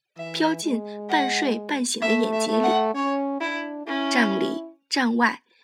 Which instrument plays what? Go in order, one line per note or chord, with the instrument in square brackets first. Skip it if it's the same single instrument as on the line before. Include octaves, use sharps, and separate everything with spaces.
[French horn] E3 [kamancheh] E5
[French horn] G#3
[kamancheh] F#5
[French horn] A3 [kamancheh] E5
[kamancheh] E5
[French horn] A3
[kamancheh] F#5
[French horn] C#4 [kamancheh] C#5
[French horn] D4 [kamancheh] E4
[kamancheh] C#4 [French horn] E4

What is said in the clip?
飘进半睡半醒的眼睫里。帐里帐外